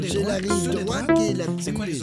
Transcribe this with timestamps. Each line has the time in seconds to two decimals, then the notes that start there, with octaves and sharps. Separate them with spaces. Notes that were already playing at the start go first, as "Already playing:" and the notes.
Already playing: D3
0.11 F2
0.30 G1
0.50 F2 F4
0.70 F2
0.89 G1
1.09 D2 E4
1.28 C3
1.48 F3
1.67 D2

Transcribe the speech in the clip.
des la rive ceux des droite droites? qui est la plus. C'est quoi les